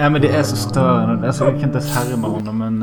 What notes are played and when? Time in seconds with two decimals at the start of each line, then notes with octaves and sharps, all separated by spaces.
0.18 G#2 B2 G#3 D4 G#4
0.69 F3
1.20 D3
2.23 A2 F3 A3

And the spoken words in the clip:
Nej men det är så störande. Alltså jag kan inte ens härma honom men...